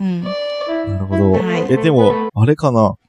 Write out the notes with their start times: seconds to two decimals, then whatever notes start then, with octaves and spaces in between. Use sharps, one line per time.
0.24 D5
0.68 E4
1.12 E4
1.33 A3
1.48 A3
1.55 B3 C5
1.76 A3
1.98 B3 B4
2.10 A3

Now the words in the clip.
うん。なるほど。はいえ、でも、あれかな？